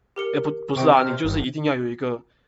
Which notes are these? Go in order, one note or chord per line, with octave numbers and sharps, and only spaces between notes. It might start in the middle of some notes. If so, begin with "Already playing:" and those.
G4 A#4 C#7
C3 D#5 G5 C#6
F6 D7
G1